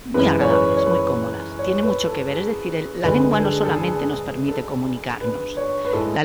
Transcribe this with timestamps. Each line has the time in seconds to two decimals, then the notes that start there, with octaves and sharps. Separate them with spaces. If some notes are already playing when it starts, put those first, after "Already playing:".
0.14 F#2 E3 G#3 B4
0.41 C#5
0.50 B4
0.77 C#5
0.86 B4
1.59 C#5
1.83 B4
2.07 A4
2.31 G#4
3.03 D2 D3 G#3 B4
3.35 G#4
3.39 A4
3.65 A4
3.76 G#4
4.48 A4
5.21 B4
5.57 C#5
5.85 B4
5.93 A2 G#3 A4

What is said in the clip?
muy agradables, muy cómodas. Tiene mucho que ver, es decir, la lengua no solamente nos permite comunicarnos, la